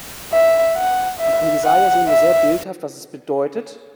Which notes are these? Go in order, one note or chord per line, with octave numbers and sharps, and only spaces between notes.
E5
F#5
E5
F#5
E5